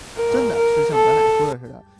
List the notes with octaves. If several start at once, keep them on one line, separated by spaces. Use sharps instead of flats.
A#4
A#4
A4